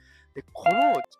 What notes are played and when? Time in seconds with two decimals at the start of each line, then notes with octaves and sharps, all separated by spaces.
0.66 F5